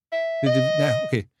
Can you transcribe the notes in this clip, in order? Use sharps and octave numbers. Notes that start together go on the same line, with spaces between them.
E5
D#5